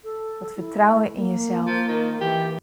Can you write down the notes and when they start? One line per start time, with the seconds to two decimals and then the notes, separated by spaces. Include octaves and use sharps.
0.04 A4
0.56 E4
1.16 A#3
1.67 F3
1.88 D#3
2.21 E3 G4